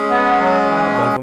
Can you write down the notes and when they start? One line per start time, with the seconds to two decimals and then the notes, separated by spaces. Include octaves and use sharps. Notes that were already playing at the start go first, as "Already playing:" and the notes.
Already playing: G#3 C#4 G#4
0.10 B3
0.38 F#3
0.66 E3
0.80 G#2
0.88 B2